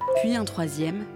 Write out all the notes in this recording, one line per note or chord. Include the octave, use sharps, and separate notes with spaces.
B5
C5
E5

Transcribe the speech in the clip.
puis un troisième,